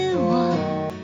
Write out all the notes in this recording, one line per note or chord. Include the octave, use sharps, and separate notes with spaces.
F3
D#3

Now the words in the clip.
我